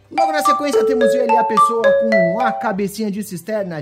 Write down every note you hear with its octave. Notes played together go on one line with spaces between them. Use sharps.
G5
D6
A4
C#5
A5
D6
C#5
E5
G5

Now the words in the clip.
Logo na sequência temos ele, a pessoa com uma cabecinha de cisterna.